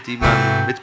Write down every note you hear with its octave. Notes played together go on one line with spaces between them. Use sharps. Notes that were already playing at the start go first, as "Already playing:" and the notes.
G#2 C3 E3 F#3 A3 G5